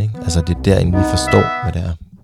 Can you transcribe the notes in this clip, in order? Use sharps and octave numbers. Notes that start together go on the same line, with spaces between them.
B3
C2
B3 D#4
E5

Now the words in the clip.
Ikke? Altså det er derinde, vi forstår, hvad det er,